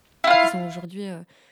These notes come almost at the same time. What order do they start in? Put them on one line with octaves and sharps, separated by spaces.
E4 F4 F5